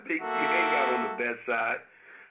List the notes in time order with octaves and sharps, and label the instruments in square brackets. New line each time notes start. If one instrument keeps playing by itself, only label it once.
[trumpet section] A#3 F#4 A4 E5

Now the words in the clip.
think you hang out on the best side